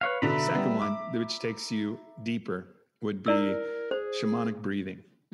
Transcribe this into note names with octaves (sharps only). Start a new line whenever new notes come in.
B4 C#5 F5
B2 D3 E5 A#5 B5
G3 B3
D6
E4 A#4 D5 E6
G#4 C5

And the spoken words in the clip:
Second one, which takes you deeper, would be shamanic breathing.